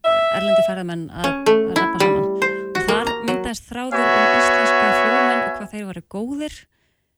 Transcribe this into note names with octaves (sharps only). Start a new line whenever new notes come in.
E5
C#4
A3
E4
G3
C5
F#4
A#3
A#5
F#3
B3 F#4 C#5 E5 G#5